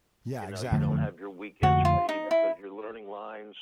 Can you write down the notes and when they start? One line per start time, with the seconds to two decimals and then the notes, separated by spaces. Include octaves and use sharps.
0.71 F2 D3 F3 A3
1.62 F2 D3 F3 A3 F#4
1.85 F4
2.09 D#4
2.31 E4